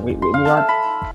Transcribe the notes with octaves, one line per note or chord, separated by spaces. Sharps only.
C6
F5
A5
E5
B5